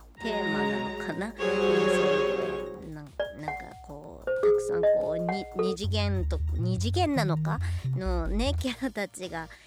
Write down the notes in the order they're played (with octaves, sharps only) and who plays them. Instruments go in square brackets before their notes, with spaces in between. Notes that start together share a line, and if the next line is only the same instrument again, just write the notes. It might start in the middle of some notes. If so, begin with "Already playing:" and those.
[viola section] F#3 G#3 A#5
F#3 G3 G#4 C5 C#5
[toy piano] D5
F#5
C5
G#4
D#5
F#5
A4
[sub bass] F#2
D2
D#2
A#2
F#2
D#3
F2
C3
B1
G1
E2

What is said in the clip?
テーマなのかな、えー、それでなんかこうたくさんこう二次元と二次元なのか？のねキャラたちが、